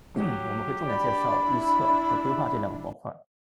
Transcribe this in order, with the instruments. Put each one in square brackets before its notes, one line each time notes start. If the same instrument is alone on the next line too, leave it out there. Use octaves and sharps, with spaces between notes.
[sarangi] F#3 [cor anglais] G4
[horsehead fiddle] D4 [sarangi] D5 [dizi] B5
[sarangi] E4 [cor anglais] E5